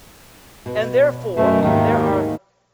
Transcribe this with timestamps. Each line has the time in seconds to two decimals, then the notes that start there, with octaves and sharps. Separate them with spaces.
0.66 B2
1.37 F#2 B2 A3
1.62 D#2 G#2 D#3 D#4